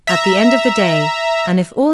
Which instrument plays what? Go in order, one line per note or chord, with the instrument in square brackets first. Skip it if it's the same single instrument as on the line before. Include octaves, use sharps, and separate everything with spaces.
[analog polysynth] E5 A#5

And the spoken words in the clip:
at the end of the day, and if all